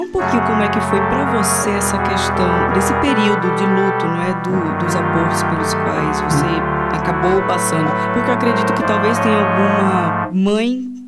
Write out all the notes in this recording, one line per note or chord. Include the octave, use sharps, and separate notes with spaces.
F#2 C#3 F#3 A3 F#4 G#4
G4 A4
G#4 A#4
E2 B2 G3
F#4 G#4
G4 A4
G#4 A#4
B2 G3 A4 B4
G4 A4
G2 D#3 F#3 A3
F4 G4
G4 A4
D2 D3 F#3 A3 F#4 G#4
F4 G4
E4 F#4
A2 F#3 A3 A4 B4
A#4 C5
G#2 F3 A3 C5 D5
C#5 D#5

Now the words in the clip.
um pouquinho como é que foi para você essa questão desse período de luto, não é, do, dos abortos pelos quais você acabou passando, porque eu acredito que talvez tenha alguma mãe